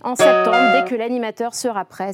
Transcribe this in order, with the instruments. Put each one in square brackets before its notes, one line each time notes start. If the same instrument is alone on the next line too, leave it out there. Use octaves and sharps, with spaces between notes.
[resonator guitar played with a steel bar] F#3 C#5 D#5
[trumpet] F5